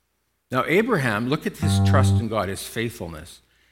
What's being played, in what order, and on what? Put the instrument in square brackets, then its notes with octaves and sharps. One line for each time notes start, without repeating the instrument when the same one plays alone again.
[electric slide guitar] G2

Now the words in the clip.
Now, Abraham, look at his trust in God, his faithfulness.